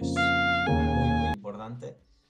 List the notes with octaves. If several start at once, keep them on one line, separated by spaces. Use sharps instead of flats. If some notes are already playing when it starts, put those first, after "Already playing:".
Already playing: F2 C#3 A#3
F5
D#2 D#3 A#3 C#4 G#4 G#5